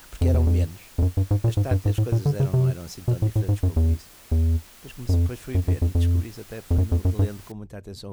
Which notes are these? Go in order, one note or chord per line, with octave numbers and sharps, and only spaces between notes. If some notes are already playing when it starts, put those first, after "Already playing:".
F2
E2
F2
F2
F#2
G2
G#2
A#2
G#2
G2
G#2
A2
A#2
D3
C#3
C3
B2
A2
A2
G#2
F#2
E2
E2
F#2
F2
F#2
F#2
F2
F2
F2
F#2
F2
F#2
G2